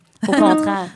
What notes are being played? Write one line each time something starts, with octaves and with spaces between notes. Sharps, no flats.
D#4